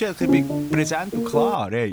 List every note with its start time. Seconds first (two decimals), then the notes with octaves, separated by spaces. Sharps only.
0.21 C4
0.29 C#3 C#4
0.49 D3 D4
0.70 D#3 D#4
1.12 A#3 A#4
1.33 A#3 A#4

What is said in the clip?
Ich bin präsent und klar, ey.